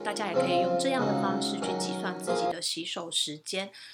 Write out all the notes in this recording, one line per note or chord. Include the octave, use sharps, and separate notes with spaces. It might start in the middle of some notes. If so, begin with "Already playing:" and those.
Already playing: D#3 G#3 C#4 F4
C#3 F3 C4 F4
C#2 C#3 G#3 D#4 F#4
D#3 F#3 C#4
F3 A#3 F4 G#4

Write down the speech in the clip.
大家也可以用这样的方式去计算自己的洗手时间，